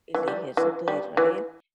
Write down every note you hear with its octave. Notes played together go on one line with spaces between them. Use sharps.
E3
G3
E3
G3
E3